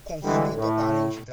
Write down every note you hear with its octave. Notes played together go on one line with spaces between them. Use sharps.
D3 E3 G3 G#3
A2